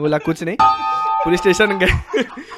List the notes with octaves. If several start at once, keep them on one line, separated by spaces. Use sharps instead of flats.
G5 A5 D#6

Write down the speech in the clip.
बोला, कुछ नहीं। पुलिस स्टेशन गए,